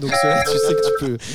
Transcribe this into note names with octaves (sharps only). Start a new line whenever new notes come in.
C#5 F5 G5 E6 A#6
A4 C5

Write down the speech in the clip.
Donc, ceux-là, tu sais que tu peux